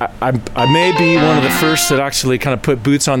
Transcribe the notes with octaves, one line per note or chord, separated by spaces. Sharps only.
A#5
A4
C5
B2
F2
F4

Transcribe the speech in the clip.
I, I, may be one of the first that actually kind of put boots on